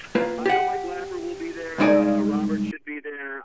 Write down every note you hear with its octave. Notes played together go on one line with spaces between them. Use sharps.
A#3 F4 B4
G4 F#5
C2 G2 G#3 D#4 D5 G#5